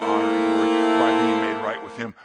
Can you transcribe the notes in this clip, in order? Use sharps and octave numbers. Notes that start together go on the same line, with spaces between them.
A3 A#3 C4 E4